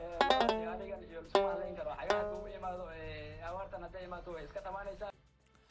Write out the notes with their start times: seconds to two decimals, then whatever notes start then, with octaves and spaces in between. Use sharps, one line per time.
0.21 C#4
0.30 C4
0.40 A#3
0.49 A3
1.35 G3
2.10 G#3